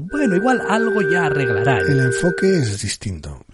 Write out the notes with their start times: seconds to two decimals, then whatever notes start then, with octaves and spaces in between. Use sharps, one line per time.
0.09 G4 A#4 F#6 G6